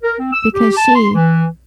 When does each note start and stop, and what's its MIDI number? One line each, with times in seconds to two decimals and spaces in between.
0.04 0.15 70
0.19 0.31 60
0.32 0.46 88
0.53 0.73 67
0.77 0.93 81
0.95 1.09 84
1.14 1.46 52